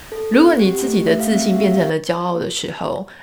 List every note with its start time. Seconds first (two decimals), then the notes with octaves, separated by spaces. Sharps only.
0.12 A4
0.36 C4
0.59 G4
0.83 A3
1.07 A3 E5
1.20 F5
1.31 C4 E5
1.45 F5
1.55 G4 E5
1.71 F5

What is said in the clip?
如果你自己的自信变成了骄傲的时候，